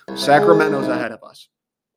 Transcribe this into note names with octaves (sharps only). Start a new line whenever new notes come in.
C2
C3
G#3 G#4
D#3
C2
C3 D#4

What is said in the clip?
Sacramento's ahead of us.